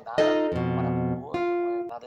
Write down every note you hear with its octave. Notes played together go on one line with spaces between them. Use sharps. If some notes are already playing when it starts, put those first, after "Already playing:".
D#4 F4 A4 D#5
F2 B2
F4